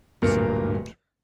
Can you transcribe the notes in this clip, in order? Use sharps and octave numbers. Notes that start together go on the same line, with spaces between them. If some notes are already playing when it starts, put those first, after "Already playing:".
D1 G2 A#2 A#3 A#4 C#7